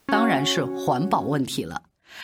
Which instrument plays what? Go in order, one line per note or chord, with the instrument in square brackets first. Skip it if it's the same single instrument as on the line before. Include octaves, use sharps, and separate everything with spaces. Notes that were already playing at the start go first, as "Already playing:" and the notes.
[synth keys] C#4 F#4